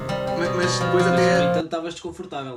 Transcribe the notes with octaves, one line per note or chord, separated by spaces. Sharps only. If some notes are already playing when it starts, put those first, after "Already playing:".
Already playing: C3 D#3
G3
G3
B2
B2
F3
F3
A#2
A#2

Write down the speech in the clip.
Né? Yeah. mas, mas depois Mas, até. no entanto, estavas desconfortável.